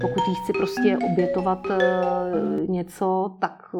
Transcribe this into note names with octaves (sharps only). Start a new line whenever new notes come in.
B4
A#5
A#5
G4
B3
F5
C#5
G#5
G4
C5
G5
G#3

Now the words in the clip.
Pokud jí chci prostě obětovat uh, něco, tak